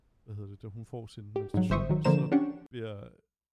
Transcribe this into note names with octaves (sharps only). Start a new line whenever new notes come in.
G4
G#2 F#3
G1 G#2 C5 E5 C#6 D#6
D#3 F#3
D3 F3 A#3 C5 A#5 E7
C#4 D4 G4 F#5 G5 C#6